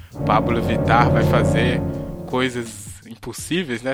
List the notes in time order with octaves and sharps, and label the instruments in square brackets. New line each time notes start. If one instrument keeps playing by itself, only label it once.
[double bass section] F1 F#2 D3 D#3 F3 C#4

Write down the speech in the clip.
Pablo Vittar vai fazer coisas impossíveis, né?